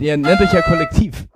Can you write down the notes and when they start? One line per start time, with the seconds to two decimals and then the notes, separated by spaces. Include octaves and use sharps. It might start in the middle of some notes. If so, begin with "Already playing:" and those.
0.24 F5
0.53 E5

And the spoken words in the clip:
Ihr nennt euch ja Kollektiv.